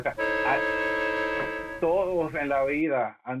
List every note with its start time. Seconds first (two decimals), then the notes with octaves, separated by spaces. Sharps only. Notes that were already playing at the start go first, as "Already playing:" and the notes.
0.18 D#4 E4 A4 C5 C#5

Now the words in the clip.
O sea, todos en la vida,